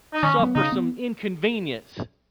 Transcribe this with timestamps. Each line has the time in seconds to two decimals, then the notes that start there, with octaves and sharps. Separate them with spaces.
0.13 D#4
0.23 D#3 C#4
0.39 F#3 B3
0.55 C#3 D#4
0.72 B3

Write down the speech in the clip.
suffer some inconvenience,